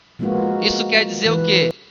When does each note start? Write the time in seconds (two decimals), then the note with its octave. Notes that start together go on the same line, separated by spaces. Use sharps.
0.19 F3 G#3 A#3 B3 F4 F#4
1.25 E3 B4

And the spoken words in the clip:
Isso quer dizer o quê?